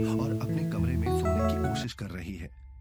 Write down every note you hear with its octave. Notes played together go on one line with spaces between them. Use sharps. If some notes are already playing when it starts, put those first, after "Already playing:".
Already playing: A2 A3 E4
A2
E3
E2
E2 F#4
E5
A3 C#5
E5
C#3 F#5